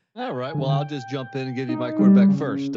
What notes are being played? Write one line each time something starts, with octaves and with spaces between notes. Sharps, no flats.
G#5
D3
G5
D#4
G3
C#3